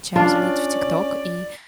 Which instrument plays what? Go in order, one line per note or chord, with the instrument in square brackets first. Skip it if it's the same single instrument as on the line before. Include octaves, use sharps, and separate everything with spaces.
[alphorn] C#4 [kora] D4 F4 [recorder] D5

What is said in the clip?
чем залить в ТикТок и